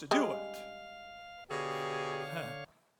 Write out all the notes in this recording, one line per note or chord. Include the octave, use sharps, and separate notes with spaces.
G3 G#3 F5
B2 D3 G4 G#4 C#5 F5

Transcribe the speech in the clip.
to do it. and